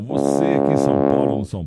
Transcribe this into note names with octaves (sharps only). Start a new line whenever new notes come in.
C#2